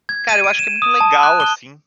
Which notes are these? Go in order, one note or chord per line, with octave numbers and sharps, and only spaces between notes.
G#6
D#7
D7
E7
D#6
A5
F#6
G7